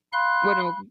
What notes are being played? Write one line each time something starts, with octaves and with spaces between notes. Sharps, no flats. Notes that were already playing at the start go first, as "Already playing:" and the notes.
F5 B5 C6 F#6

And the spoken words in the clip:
bueno,